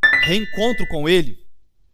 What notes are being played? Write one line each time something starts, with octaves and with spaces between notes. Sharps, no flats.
A6
B6
F7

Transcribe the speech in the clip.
reencontro com ele,